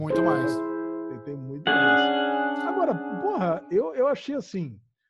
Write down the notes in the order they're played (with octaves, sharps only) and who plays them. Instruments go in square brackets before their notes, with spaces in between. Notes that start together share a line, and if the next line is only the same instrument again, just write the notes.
[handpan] E4 G#4 C5
[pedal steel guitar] C#4 D4 G#4 F#5